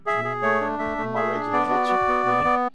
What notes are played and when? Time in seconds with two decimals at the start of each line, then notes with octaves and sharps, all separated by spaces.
0.06 G#4 E5
0.24 G#4
0.42 A3 C#5
0.61 D4
0.79 A3 E5
0.98 A3
1.15 G#4 E5
1.34 D4
1.53 B3 D5
1.71 F#4
1.89 F#4
2.08 B3
2.26 B3
2.44 B3